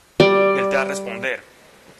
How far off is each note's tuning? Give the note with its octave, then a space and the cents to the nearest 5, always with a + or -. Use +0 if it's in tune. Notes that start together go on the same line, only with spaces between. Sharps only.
G3 -5 D5 +10 G5 +0